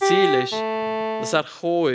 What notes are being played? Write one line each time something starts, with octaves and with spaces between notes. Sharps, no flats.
G4
A3